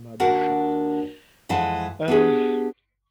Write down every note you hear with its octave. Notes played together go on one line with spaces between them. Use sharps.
D#2 D4 F#4 A#4 F#5
F2 E3 G#3 F#5 A5
B3 D4 G4 G#4